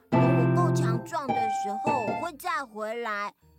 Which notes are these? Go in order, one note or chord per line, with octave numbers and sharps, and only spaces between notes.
C3 F3 C4 E4 A5
G5
A5
F5